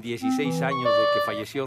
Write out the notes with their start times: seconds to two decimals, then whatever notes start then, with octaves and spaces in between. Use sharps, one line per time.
0.22 C4
0.44 E3
0.71 C#6
0.85 D5